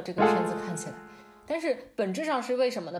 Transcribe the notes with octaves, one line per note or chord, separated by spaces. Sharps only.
G#3 A3 F4 G#4 A4 F#5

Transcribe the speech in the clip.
这个片子看起来。但是本质上是为什么呢？